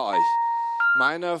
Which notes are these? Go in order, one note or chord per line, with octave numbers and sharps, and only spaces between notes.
A#5
F6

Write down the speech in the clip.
euch, meine